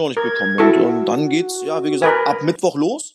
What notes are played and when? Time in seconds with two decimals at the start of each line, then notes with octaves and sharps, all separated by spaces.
0.17 A#4 G#6
0.58 E4 F#4 A4 C#6
2.02 A#4 B4 G#5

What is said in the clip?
auch nicht bekommen. Und, und dann geht's, ja, wie gesagt, ab Mittwoch los.